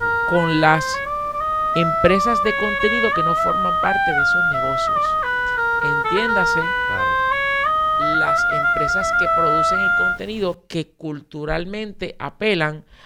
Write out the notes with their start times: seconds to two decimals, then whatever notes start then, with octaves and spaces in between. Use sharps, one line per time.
0.01 A#4
0.35 B4
0.71 C5
0.94 C#5
1.06 D5
1.33 D5
1.40 D#5
1.74 E5
2.10 D5
2.44 C#5
2.79 C#5
3.14 D#5
3.38 E5
3.49 D#5
3.84 G5
4.11 F#5
4.18 F5
4.53 E5
4.87 D#5
4.96 D5
5.04 D#5
5.23 B4
5.57 A#4
5.80 A#4
6.04 A4
6.16 B4
6.27 A#4
6.61 B4
6.97 C5
7.32 C#5
7.66 D#5
8.01 E5
8.13 F5
8.26 E5
8.37 F5
8.50 E5
8.63 F5
8.76 E5
8.88 F5
9.01 E5
9.12 F5
9.25 E5
9.74 F5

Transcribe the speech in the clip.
con las empresas de contenido que no forman parte de esos negocios? Entiéndase Claro. las empresas que producen el contenido que culturalmente apelan